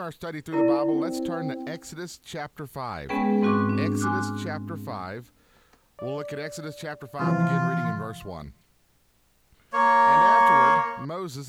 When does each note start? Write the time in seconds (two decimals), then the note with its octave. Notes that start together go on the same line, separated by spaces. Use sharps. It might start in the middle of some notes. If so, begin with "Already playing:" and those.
0.53 E4 A#4 D5
0.91 C4
3.09 G#3 B3 C#4 G#4 B4 G5
3.42 G#2 C4 F#4 C#6 D6
3.69 D4
4.00 G#5 C6 D6 F6 F#6
5.99 D5
7.19 C3 E3 F3 F4
9.73 A#3 C#5